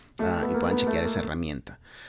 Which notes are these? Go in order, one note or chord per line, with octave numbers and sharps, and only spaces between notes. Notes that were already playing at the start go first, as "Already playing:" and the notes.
A3
B3
A#3
B3
A3
A#3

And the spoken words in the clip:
Ah, y puedan chequear esa herramienta.